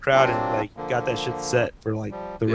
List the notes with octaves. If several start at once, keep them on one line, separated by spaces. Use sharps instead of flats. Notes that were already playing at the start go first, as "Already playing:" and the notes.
C3 F#3 A#3 C4 D4 F4
D3 F3 A#3
F3 G3